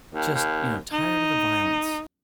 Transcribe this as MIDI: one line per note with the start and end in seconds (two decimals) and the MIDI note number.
0.14 0.30 39
0.34 0.76 39
0.93 2.02 63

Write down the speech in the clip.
just you know tired of the violence,